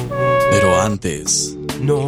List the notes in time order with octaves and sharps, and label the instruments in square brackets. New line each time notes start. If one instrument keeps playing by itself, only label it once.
[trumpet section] C#5